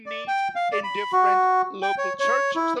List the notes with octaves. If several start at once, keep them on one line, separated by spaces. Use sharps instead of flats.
D5
G5
F5
D5
B5
F#4
G5
C#5
C#5
E4